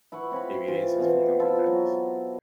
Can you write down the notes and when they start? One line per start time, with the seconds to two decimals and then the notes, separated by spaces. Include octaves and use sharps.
0.12 E4 B4 F#5 C#6
0.31 C4 C#5 F5 B5
0.68 E3 F4
0.99 B2 E3 C4 F4
1.40 E4 F4 A4
1.66 F#3